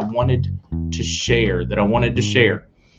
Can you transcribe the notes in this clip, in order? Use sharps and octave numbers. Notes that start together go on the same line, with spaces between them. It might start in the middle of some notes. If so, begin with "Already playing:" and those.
F#1
E2
B1
C2
G#2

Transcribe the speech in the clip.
wanted to share. That I wanted to share.